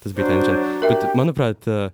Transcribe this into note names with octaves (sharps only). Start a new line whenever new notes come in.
F#3 D4 C5
G4 A#4 E5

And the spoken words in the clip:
Tas bija tā interesanti. Bet, manuprāt,